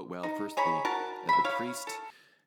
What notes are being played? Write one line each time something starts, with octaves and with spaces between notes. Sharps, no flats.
D#4
G#4 C#5 A#5 B5
F#4 A#4 A5
E5 B5
C#5 F5
A4